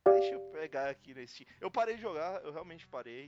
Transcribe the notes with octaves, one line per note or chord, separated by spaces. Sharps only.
G4 D5 F5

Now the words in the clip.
Deixa eu pegar aqui nesse. Eu parei de jogar, eu realmente parei.